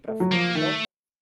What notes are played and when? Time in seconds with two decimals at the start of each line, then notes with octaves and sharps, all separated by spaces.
0.08 A3
0.20 F#3
0.31 F3 A#3
0.55 D#3 A3